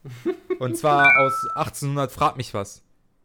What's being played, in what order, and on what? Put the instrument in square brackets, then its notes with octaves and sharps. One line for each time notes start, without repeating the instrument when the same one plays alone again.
[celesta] F#6
D7
C#7
E6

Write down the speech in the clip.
Und zwar aus 1800 frag mich was.